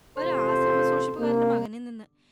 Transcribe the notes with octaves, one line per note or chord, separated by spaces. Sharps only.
A1 C3 F4 A4 C5
C3 A#3